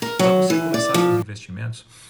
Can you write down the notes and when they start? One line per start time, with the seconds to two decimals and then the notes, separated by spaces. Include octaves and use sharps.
0.02 A#4
0.19 F#3
0.50 E3
0.74 D5
0.94 F3